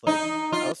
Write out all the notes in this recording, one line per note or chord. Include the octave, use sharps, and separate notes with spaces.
D#4
F4